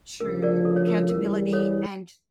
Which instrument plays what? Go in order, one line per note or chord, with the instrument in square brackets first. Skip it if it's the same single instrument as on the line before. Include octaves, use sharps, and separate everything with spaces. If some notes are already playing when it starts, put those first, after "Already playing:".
[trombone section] D2 C#3 F3 [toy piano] A#4
[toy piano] A#4 D5
A4
C#5
A#4
[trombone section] E2 E3 G3 [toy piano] A#4
[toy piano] A4 C#5